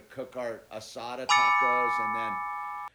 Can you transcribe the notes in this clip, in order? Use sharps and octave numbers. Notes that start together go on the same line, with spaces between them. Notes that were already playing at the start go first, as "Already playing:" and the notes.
G#5 B5 D6 E6 A6 C#7